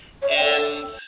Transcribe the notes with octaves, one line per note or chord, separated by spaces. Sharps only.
C#5
E5
G5
A4